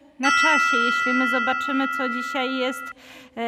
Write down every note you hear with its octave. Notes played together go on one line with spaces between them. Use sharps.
E6 F6 B6 E7